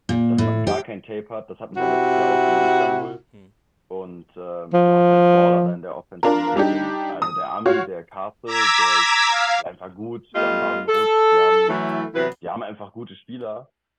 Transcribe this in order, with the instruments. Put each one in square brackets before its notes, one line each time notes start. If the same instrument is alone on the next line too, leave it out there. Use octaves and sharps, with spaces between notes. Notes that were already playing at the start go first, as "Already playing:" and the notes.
[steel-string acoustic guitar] A#2
A2
G4
[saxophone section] C3 E4 F#4
[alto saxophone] F3
[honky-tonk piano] D4 F4 A#4
G3 D4 D#4 G4
D#6
F4 F#4 C#5 F5
[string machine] A#5 D6 E6 G#6 B6
F5
[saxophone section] G3 A3 B3 F4 G4 D#5
A4
E3 F#3 A3
C3 E3 F#3 B3 E4 B4